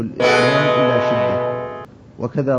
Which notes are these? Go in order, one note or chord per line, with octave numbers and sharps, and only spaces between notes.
B2 G#3 A3 F#4 B4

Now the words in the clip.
الإسلام إلا شدة. وكذا